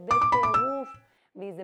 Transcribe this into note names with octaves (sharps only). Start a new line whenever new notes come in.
D6
D6
B5
D6
E6